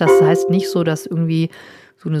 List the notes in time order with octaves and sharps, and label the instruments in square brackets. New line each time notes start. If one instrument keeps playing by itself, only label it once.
[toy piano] F4 G4 C5 F5 C6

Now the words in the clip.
Das heißt nicht so, dass irgendwie du eine